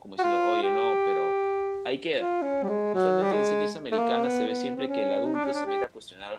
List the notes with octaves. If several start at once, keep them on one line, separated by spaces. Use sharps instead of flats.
F#4
F4
G4
F4
C#4
G3
G#3
F#3
G3
G#3
A3
A#3
B3
B3
C4
C#4
D#4
D4
C#4
D4
G4